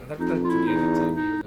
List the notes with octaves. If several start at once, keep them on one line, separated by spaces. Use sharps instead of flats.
F2 D#4
F4
E4
E2 D#4
D#4